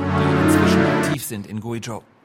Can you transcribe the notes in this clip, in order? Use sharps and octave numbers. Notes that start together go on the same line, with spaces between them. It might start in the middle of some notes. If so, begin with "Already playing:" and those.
Already playing: F#2 D3 F#3 A3 C#4
D#4 F4
D4 E4